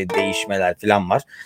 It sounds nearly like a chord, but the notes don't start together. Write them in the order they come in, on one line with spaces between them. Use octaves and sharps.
A#4 A4 E4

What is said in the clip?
değişmeler falan var.